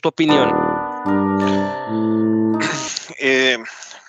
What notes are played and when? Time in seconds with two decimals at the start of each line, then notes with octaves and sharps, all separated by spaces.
0.28 D#1 B3 D4 A#4
1.06 G2 D4 A#4
1.41 C3 D5
1.88 A2
2.54 D#4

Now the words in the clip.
tu opinión? Eh,